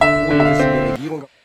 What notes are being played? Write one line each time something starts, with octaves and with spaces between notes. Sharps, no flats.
D3 E5
D3
E5
F5
C4